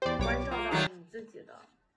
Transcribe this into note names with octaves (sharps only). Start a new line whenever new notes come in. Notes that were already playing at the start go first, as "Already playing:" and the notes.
E2 G4 C5 D5
B1 B2 G3 B4 C#5 D6
A#3 F4
D#3 F#3 A3